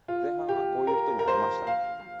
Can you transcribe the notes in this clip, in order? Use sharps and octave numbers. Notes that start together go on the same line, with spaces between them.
F4
G4
A#4
A#4
C5
F5